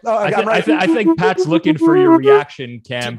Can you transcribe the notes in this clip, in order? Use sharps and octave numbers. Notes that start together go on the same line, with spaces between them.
D#4
E4
E4
A4
F#4
E4
D#4
E4
F#4
E4
G#4